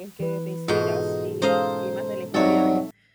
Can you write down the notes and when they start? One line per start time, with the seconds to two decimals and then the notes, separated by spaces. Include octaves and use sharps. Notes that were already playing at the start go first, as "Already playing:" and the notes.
0.20 E3 B4
0.68 G#2 B2 D#4 F4 F#4 A4
1.42 G#3 C#4 D#4 A4 C5 D#5 F5
2.34 G2 F3 F#3 C4 D#4 A4 C#5 E5